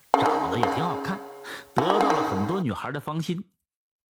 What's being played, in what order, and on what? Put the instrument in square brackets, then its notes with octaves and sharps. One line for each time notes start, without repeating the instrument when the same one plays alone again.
[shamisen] C#3
D#3
C#3
E3
D#3
C#3
D#3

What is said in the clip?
长得也挺好看，得到了很多女孩的芳心。